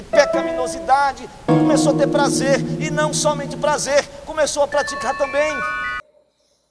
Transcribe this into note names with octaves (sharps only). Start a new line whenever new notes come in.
E5
E4
D#3 E3 A#3 B3 F4 C#5
A6
C#6
D7
F#6
D#6
B6